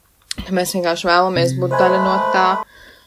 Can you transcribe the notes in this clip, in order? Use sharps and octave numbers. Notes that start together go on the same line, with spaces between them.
C3
G#3 A3 B4 C5 G#5